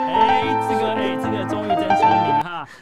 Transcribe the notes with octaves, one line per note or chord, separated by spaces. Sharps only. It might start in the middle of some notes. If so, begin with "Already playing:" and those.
Already playing: C4 A5
A3 A#5
A5
G5
A2
A3
C4
A2
D#4
F5
D#4
G5
A2 A5
G5